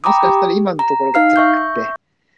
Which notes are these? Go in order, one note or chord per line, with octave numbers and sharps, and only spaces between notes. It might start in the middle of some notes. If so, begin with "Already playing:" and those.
G5 A#5 B5 D6 D#6
G4
A#5
D#4 F5 F6 C7
E5 C#6 G6